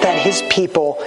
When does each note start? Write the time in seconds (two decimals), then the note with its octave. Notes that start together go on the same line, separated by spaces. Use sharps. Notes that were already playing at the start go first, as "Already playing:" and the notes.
Already playing: B3 D4 F#4
0.10 E5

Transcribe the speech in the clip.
that his people